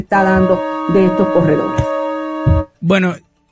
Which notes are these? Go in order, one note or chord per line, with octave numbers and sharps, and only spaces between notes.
D#4 C#5